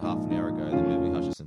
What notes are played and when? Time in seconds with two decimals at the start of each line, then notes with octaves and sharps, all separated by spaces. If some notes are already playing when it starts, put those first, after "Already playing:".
Already playing: A#1 G#2 F3 D#4
0.31 D#4
0.72 F1 D#2 C#3 F3 C#4 F4